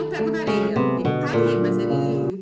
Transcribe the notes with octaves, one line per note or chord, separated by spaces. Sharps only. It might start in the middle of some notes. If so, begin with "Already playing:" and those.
Already playing: D#3 A4
A3
C#3 G#3
C3 B3
B2 D3
A#2 A3
D4
C#3